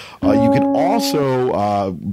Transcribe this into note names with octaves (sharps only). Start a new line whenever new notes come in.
C#4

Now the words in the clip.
Uh, you can also uh,